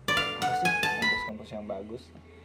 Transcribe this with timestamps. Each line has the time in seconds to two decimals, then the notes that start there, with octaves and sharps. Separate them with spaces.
0.08 D5
0.17 F5
0.42 F#5
0.65 G#5
0.83 A5
1.02 B5